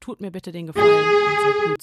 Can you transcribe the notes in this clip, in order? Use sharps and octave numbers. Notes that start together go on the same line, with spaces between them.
G#4